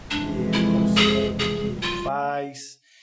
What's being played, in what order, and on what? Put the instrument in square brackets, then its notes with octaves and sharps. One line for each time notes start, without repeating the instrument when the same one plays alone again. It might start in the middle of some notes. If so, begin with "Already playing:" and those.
[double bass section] F2 C3 E3 G#3 [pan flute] D4
[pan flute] E4
G#4
G#4
F4